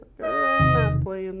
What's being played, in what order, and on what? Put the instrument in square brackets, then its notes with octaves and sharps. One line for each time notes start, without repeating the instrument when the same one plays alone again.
[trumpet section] D#5
[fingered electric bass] E1 C3 D#3